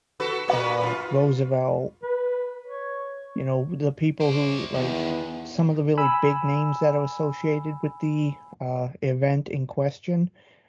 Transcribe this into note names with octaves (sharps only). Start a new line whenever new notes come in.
F#4 A4 B4
A#3 F#4 B4
F#2 F4
B4
C#5
C5 D5
E2 D3 D#3
G#5 B5 E6